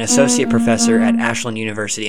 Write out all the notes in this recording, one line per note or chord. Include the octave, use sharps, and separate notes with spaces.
B3
A#3
A#3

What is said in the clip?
associate professor at Ashland University